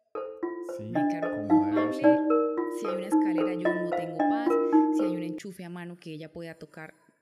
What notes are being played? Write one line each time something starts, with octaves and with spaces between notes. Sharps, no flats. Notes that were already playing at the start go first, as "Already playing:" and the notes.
A4 C5
F4
C5
D4 D#5
A4 C5 D#5
D#4 F5
G4 C5 D#5
D#4 D5
A#4
F4
A4 C5
D#4
A4 C5
F4 D#5
C5 F5
D4 D#5
F4 A#4
D#4
A4 C5